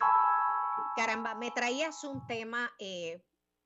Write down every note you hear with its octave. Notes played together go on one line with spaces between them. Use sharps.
G#5 A5 B5 C#6 E6 G#6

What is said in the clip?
Caramba, me traías un tema eh,